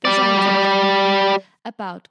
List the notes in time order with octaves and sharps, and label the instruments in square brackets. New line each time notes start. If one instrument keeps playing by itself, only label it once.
[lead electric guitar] G3 D5